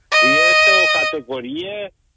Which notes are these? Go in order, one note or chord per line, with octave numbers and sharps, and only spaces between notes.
D#5